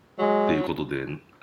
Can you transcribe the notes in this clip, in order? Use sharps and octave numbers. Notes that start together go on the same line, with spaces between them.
F#3 G#3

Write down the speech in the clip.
ていうことで、